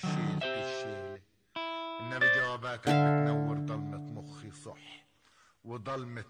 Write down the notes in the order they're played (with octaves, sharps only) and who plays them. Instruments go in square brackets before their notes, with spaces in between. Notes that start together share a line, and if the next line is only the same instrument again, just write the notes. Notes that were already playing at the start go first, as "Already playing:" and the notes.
[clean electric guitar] D3 D#3 F#3
G4 C5 E5
E4
[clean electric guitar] C5 D5 [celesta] A6
[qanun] D3 A4 E5 F5